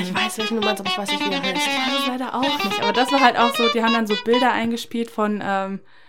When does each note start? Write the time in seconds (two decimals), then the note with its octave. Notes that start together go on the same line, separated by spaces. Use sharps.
0.17 F#4
0.40 G#4
0.63 G4
0.87 F#4
1.09 D4
1.21 D4
1.32 C#4
1.44 C4
1.56 D4
1.66 C#4
1.77 C4
1.88 C#4
2.43 D#4
2.48 D4
2.60 G4
2.71 G#4
2.83 A#4
2.95 B4
3.09 B4
3.18 C5
3.42 C#5
3.55 D#5
3.64 D5
3.88 C#5
4.11 B4
4.34 B4